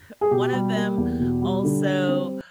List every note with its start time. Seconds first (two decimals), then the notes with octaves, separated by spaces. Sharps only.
0.21 G#4
0.31 B2 G4
0.53 G3
0.75 A#3
0.97 E2
1.19 B2
1.42 G3
1.64 D3
1.86 G3
2.08 C4